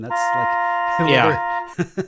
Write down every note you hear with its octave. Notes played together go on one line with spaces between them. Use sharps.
F4 A#5